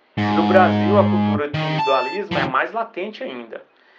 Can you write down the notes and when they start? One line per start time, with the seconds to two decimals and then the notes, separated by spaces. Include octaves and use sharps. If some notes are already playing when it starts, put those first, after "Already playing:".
0.18 G#2
1.54 D#3
1.79 A5
2.32 D#3 F3